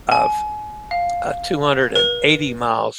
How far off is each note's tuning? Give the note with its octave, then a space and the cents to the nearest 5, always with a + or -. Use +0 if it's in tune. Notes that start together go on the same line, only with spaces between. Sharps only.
G#5 +30
F5 +5
B4 -45